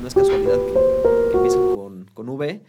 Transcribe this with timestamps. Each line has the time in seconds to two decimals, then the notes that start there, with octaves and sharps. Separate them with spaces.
0.16 G4
0.46 B4
0.75 C5
1.05 A#4
1.34 F#4